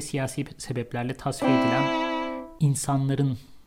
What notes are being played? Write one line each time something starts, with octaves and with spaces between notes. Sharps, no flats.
C4 D4 E4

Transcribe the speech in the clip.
siyasi sebeplerle tasfiye edilen insanların